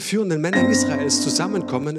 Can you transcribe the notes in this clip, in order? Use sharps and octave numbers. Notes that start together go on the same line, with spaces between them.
G1 C4 D4 A#6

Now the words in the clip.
führenden Männer Israels zusammenkommen.